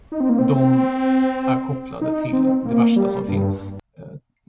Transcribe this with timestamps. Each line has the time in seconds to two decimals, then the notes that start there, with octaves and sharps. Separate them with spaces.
0.12 D#4
0.20 C4
0.29 A#3
0.39 C4
2.01 D#4
2.33 C4
2.65 A#3
2.96 G3
3.28 G2